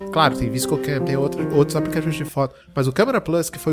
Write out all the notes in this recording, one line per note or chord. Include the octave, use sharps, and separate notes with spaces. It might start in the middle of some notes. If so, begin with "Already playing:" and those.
Already playing: G3
C4
G4
F3
D#3
D#4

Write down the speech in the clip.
Claro, tem ViscoCam, tem outros, outros aplicativos de foto, mas o Camera Plus, que foi